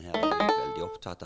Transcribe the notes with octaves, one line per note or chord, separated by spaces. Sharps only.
A3
D#4
G#4
G#3
A4